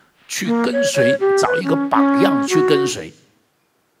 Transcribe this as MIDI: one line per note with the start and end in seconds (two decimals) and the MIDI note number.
0.46 0.65 58
0.73 0.88 73
0.94 1.15 73
1.20 1.44 67
1.46 1.63 71
1.63 1.84 61
1.94 2.48 61
2.49 2.86 66